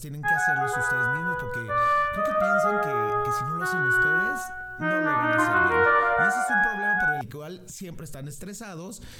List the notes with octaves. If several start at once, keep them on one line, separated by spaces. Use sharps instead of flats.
G#5
F#5
F#5
G#4
B4
D5
D#5
D#5
F5
D#5
G#4
F#4
D#4
D4
D#4
F4
F#4
A#4
D5
F5
F#5
G#5
F#5